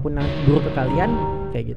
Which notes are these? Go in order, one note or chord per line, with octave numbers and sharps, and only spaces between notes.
D#3 F#3 A3 C#5
D2 G3 A#5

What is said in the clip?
pun yang buruk ke kalian kayak